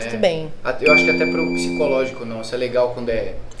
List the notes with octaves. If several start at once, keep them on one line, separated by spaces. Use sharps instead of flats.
F2 D7